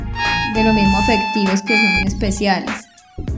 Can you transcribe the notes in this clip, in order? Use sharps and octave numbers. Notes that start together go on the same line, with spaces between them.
G#5 A#5
A5
G#5 D7